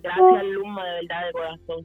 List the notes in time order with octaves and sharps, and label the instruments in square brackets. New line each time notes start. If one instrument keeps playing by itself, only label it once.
[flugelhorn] F#4